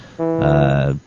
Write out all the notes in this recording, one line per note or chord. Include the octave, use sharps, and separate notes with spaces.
E3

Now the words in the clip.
uh,